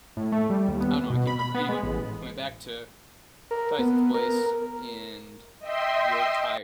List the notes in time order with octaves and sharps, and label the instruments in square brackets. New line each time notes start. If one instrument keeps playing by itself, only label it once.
[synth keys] A2
A3
G3
D#2
B3
B2
B5
B5
B3
G#3
A1
[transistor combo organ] A#4
B3
A#4
[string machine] D#5 E5 G5 C6